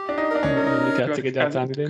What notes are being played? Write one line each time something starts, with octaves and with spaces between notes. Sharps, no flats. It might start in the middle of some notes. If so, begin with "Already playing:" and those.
Already playing: G4
D4
D#4
A#4
D4
C#4
A#4
D#4